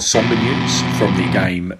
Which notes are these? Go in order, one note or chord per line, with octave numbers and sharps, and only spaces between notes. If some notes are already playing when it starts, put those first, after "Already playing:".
F2 B2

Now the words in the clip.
somber news from the game